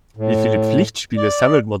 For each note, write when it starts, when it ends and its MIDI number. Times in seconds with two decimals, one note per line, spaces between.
0.17 0.83 45
1.17 1.58 74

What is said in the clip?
Wie viele Pflichtspiele sammelt man